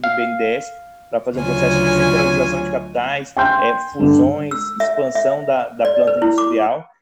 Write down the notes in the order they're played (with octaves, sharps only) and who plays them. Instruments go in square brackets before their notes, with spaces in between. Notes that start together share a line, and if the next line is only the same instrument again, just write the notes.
[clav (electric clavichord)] F5
[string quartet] D2 C#3 F#3 F4 C#5 G#5
[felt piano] G5 G#5 C6 G6
G2 D3
[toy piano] E6
E5
E5
D5
B4
E4
D6